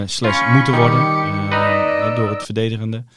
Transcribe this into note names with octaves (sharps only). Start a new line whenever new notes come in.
C#4 F4 B5 C#6
D#3 G3 G4 C#7
D#4 B4 D5 D#5 E6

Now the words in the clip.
uh, slash moeten worden, uh, ja, door het verdedigende.